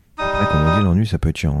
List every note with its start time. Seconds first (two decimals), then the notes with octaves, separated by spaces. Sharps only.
0.18 G3 D#4 D#6
0.34 D#6
0.50 D#6
0.66 D#6